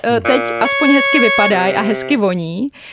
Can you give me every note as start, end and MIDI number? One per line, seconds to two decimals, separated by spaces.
0.24 0.63 46
0.65 1.46 73
1.50 2.13 48